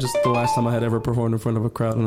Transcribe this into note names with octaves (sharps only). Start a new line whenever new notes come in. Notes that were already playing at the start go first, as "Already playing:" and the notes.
A#5
D5
C6
G#5
A5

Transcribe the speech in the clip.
Just the last time I had ever performed in front of a crowd, and I